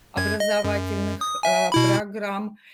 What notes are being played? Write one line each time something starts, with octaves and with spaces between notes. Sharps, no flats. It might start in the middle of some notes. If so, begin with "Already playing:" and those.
F#2 G#6
D#5
F#2
D#6
E5 G#5
B2 E4 B5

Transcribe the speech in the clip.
образовательных э, программ